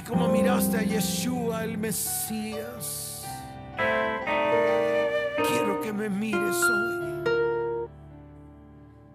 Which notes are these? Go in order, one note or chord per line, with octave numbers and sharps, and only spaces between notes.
G2 F3 G3 G#3 A#3 C4
A3 E4 C5
A3 D#4 D5
A#4
D4 D#4 A#4 C5
F4
F6
A#4